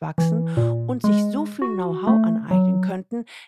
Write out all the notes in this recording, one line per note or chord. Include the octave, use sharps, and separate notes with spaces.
E3
A#2
G#3
F#4
A3
F#3